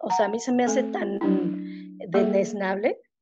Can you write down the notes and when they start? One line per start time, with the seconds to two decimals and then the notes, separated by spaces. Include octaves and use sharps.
0.10 F#5 A#5
0.67 A3 C4 A4
1.21 F#3 D4 E4
2.14 A#3 G#4 A4 E5